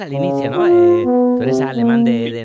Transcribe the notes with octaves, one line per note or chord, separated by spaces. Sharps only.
C#3
F4
B3
C3
A#3